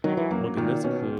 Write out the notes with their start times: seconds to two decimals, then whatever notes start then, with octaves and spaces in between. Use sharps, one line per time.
0.04 D#3 F#3
0.17 E3
0.31 F#2 A#3
0.57 A#2 D#3
0.84 B2 C#4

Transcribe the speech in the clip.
mă gândesc